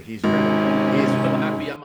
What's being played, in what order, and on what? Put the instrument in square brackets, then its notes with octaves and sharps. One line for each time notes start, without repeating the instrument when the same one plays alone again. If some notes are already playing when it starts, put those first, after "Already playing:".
[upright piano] G#1 [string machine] C3 C#4